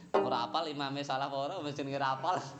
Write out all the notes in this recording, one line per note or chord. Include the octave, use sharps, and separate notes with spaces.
D#3 G3 D#4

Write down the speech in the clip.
Ora apal imame salah ora wis jenenge apal.